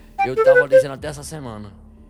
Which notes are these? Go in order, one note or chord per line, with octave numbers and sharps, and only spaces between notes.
G5
A4
C5
B4
C5